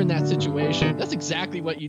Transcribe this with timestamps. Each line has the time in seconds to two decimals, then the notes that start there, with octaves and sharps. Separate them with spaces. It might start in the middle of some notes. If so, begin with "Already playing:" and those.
Already playing: A2 D3
0.16 F#3 A#3 D4 F#4
0.38 G2
0.61 E3 G3 B3 D4
0.81 D3 D#3